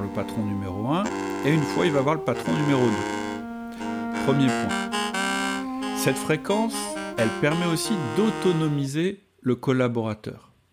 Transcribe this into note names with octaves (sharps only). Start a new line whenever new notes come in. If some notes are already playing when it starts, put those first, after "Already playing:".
Already playing: G2 A#3
C4
F2
G2 F4
G4
A#2
G#2 F4
A#3
G#2 A#3
G#2
A#2
G3
G#3
G3 C4
G#3
A#3 C#4
G#3
D#4
G3
G3 F4
G#3
D#3
D#4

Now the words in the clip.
le patron numéro 1 et une fois il va voir le patron numéro 2. Premier point. Cette fréquence, elle permet aussi d'autonomiser le collaborateur.